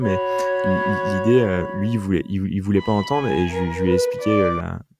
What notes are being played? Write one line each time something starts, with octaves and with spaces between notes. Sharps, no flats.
F#4 C#5 B5
B5
G#5
A#4
B4
D5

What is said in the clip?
Mais l'idée, lui, il voulait, il, voulait pas entendre et je, lui ai expliqué la,